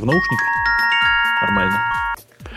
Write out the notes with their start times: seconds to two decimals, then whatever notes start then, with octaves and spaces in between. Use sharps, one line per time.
0.12 C#6 A#6
0.29 A#5
0.39 G#6
0.47 A#5
0.66 F6 A#6
0.79 A#6
0.83 A#5
0.92 C#7 F7
1.01 F6 G#6
1.19 A#5
1.37 A#5
1.55 F6
1.73 A#5
1.91 C#6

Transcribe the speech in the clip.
в наушник. Нормально.